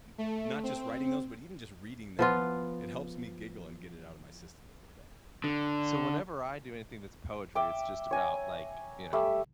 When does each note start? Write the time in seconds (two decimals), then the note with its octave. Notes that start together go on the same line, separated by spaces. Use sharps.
0.18 A3
0.63 C4
2.19 F3 B3 F4
5.44 D3
7.55 E5 G5 D6
8.11 C#5 G#5 A#5
9.13 G3 A3 G4 E5